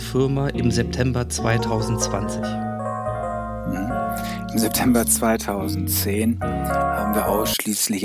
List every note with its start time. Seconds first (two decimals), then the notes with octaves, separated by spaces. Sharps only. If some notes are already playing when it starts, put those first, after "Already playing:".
Already playing: A#1 A#2 A3 F#4
0.54 D#2 C#3 F3 A#3
1.38 A#1 A#2 A3 F#4
1.59 F#4 A#4
1.80 A4 C5
2.01 C5 D#5
2.22 A2 A3
2.43 D#5 F#5
2.79 C#5
2.85 C5 D#5
3.06 A#1 A2 A3 D#5
3.15 F5
3.23 C5 D#5
3.76 F#5
3.90 A1 A2 F#3 A3 C#5 F5
4.74 C#2 C#3 A3
5.58 F#2 D#3 A#3
6.41 C#2 C#3 F3 A#3 D#5 F#5
6.70 C#5 F5
6.98 C5 D#5
7.16 D#5
7.26 A1 A2 A3 A#4 C#5